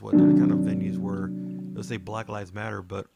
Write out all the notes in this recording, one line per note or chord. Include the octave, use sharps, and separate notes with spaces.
C3 D#3 F#3 A#3 D4